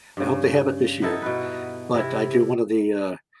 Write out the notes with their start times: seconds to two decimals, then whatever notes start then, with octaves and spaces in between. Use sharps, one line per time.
0.17 G2 C#3
1.02 B3 D#4 E4 A4
1.22 B2 B4
1.94 C3 E4